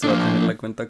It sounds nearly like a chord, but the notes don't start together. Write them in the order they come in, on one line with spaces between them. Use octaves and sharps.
D4 A#3 F3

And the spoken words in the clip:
va a tener la cuenta